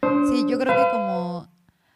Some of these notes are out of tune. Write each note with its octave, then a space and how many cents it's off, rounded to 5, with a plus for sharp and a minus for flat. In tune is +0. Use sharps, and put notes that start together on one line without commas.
D4 -30 C5 +0 D#6 +40
B4 +40 F5 -30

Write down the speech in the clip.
Sí, yo creo que como,